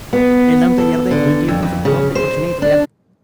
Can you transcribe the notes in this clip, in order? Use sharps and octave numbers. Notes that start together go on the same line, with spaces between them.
B3
A4
D3
F2
F2
C#3
C5
D4